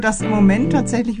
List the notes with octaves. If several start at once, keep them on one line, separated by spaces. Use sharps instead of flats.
B2 G3 D4 A4
E3